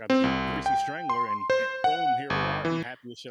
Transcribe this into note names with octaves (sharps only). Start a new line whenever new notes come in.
C4
C2
G5
C6
C5
F#5
G1
E3